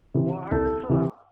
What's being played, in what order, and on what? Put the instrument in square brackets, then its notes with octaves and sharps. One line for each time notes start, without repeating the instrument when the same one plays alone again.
[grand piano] C3 E3
C2 A4
C3 E3